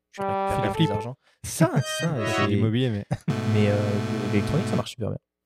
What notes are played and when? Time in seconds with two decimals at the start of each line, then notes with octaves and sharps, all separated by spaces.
0.19 G3
0.74 A4
1.77 D#5 G6
2.14 E4 F#4 C#5 D#5 E5
3.30 G#2 B2 A3